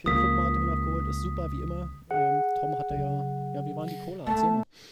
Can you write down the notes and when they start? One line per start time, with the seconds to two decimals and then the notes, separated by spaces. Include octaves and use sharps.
0.06 C#2 F3 A#3 D#6 B6
2.11 G#4 F#5
2.90 C#3 F#3
4.27 A3 B3 A5